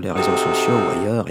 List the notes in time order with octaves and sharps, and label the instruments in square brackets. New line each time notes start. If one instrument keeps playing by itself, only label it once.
[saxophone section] C3 C4 D#4 F#4 A4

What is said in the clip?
les réseaux sociaux ou ailleurs